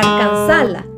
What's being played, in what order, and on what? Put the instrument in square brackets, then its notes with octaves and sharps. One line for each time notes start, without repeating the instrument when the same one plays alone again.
[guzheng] G#3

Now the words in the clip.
alcanzarla,